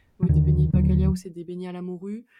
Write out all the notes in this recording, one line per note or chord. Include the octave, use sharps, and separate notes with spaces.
F3
D#2 D3 D#3
D#2 D3 F#3